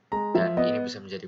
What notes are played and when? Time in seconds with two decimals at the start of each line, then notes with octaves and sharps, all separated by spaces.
0.12 G#3 A#5
0.35 F3 E5
0.57 B3 D#5